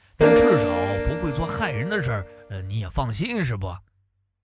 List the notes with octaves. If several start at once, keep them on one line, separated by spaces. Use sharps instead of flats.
A#3 D4